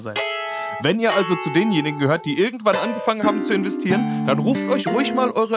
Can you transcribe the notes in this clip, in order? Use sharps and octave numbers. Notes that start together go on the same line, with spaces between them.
G#4 A4 E5
F#4 G#4 A4
B4 C5 D5 D#5 A5 B5
C4 D4 D#4 F4 G4
D3 A3 F#5 G5
G3 D4
A3 B3 F4 G#4 A#4 F5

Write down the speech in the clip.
sein. Wenn ihr also zu denjenigen gehört, die irgendwann angefangen haben zu investieren, dann ruft euch ruhig mal eure